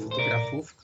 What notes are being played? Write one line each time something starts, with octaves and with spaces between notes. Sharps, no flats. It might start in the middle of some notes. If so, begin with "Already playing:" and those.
Already playing: A2 E3 A3 E4
C5
A#4 D5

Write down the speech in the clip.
fotografów